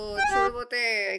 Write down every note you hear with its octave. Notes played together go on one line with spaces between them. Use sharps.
G5
G#5
G4